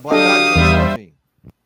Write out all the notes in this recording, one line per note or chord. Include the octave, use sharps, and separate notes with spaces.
F#3 D4 G4 A4 D#5 F5 D#6
E2 G3 C5 E5